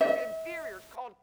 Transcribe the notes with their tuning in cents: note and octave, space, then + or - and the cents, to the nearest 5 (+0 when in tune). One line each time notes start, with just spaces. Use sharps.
E5 -35